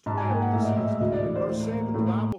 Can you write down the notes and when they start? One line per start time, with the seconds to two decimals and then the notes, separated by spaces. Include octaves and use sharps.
0.06 G#2 A5
0.17 G#5
0.30 A#3 G5
0.42 F#5
0.53 A2 E5
0.65 D#5
0.76 G#3 E5
0.89 E5
1.00 D2 D#5
1.12 D5
1.24 E3
1.36 C5
1.47 A2
1.71 A#3
1.94 A2